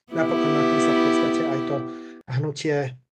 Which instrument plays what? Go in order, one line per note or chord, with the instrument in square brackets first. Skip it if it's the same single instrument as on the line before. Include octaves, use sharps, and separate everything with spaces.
[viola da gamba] B3 E4 G4